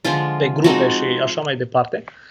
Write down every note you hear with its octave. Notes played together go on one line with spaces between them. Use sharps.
D3 F3 G#3 F4
F3 G#3 C4 D#4 F#4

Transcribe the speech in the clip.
pe grupe și așa mai departe.